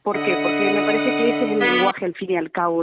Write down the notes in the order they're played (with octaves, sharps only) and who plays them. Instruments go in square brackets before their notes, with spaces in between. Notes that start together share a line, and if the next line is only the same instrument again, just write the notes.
[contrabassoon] D3 [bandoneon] D#5 E5 B5 [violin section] F#5 D#6
[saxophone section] B3 [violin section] D6 B6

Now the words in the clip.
¿Por qué? Porque me parece que ese es el lenguaje al fin y al cabo.